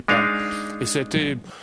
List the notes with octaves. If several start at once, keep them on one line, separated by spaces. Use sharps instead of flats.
G#3 D4 D#4 F5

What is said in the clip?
parts. Et a été,